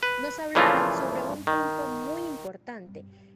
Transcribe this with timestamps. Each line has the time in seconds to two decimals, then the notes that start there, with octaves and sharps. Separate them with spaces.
0.03 B4
0.55 A#2 C#3 E3 F3 A3 F4
1.47 D#3